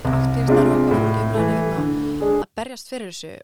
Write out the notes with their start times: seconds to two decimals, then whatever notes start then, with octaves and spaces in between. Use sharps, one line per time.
0.05 C2
0.48 C3 G#3 D4 F4
0.91 A2
1.34 E3 A3
1.77 D3
2.21 G#3 D4 G#4